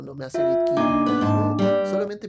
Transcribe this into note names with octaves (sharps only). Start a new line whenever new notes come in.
F4 E5
A#3 D4 D#4 G#5 D6
B3 B4
G#2 A5
G2 G3